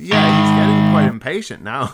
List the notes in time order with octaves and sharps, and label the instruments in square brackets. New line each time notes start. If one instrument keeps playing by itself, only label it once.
[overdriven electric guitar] G#2 D#3